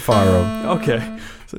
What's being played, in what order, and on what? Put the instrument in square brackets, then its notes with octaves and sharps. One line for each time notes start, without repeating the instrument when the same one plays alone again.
[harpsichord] A3